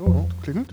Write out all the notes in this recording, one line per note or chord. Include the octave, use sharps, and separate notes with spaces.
F2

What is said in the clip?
Oh, Oh. klingelt.